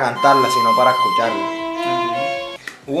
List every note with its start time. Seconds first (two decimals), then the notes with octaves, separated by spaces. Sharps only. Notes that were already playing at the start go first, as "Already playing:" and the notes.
0.17 C6
1.23 E4
1.77 F4
2.15 C#5